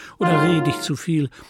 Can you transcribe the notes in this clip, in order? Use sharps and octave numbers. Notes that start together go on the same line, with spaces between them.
G#2 D#3 F#3 A#3 F4